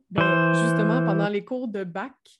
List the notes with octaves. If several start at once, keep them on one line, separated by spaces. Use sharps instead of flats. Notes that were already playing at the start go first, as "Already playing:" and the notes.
E3 C5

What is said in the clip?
Ben, justement, pendant les cours de bac,